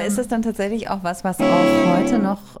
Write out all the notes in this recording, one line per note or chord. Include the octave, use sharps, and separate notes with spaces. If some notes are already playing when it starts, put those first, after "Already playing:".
D1 E4 C#5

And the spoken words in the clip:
ähm, ist es dann tatsächlich auch was, was auch heute noch